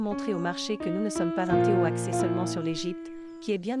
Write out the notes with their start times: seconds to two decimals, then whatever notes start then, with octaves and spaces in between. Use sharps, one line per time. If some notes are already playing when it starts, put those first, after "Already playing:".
0.11 C#4
0.80 D#4
1.16 E4
1.50 A#2 F3 F4
2.13 F4
2.20 E4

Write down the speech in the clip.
montrer au marché que nous ne sommes pas un Théo axé seulement sur l'Égypte, qui est bien